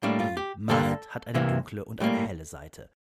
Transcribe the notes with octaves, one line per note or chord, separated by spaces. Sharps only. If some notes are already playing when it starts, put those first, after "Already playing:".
A2 G3 A#3 D4
F4
G4
G2 D3 G3 A#3 A4
C2 C3 E3 A#3
A2 G3 A#3